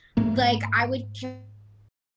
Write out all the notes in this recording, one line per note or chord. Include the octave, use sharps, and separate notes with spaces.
G#2 A3 A#3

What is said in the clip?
Like, I would carry